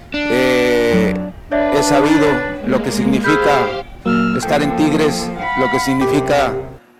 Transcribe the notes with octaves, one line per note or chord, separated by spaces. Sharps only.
D4
F2 F#3
D4 B4 C#5 D5 E5
C#5
G#3 A#3
G4 G#4 C5 F5 B5 E6 F6 G6
A#2 F#3 A#3 E6 F6
F3 A#3 A4 G5
F5 F#5 B5
F#2 C3 G4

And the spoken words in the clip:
eh, he sabido lo que significa estar en Tigres, lo que significa